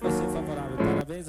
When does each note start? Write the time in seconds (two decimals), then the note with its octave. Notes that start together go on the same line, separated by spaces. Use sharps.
0.01 D#2 D#3 F#3 A#3
0.78 A2 F3 G#3 C#4